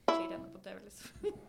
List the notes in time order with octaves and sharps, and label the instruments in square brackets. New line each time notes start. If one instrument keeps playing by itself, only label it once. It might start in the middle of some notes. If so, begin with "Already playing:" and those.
[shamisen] E4